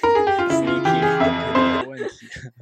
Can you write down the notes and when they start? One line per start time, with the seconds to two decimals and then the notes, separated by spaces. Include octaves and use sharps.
0.03 A#4
0.15 G#4
0.27 G4
0.39 F4
0.49 C#3 E4
0.67 F4
0.85 E3 G4
1.02 G#4
1.20 F2 E5
1.55 F2 C5